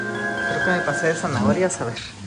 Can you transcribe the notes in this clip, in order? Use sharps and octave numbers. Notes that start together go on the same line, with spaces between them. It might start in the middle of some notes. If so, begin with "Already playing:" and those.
Already playing: A#2 G#3 G6
G#6
G6
G#6
G6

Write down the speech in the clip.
Creo que me pasé de zanahorias, a ver.